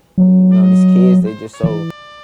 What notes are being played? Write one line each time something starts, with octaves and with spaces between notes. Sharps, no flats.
F#3
E3